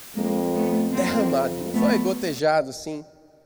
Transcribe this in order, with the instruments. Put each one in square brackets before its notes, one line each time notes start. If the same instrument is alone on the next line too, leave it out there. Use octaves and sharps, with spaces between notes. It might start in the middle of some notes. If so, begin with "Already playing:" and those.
[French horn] F2 [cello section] G#3 A#3
[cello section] A3 B3
[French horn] F2 [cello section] A#3 C4
[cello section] A3 B3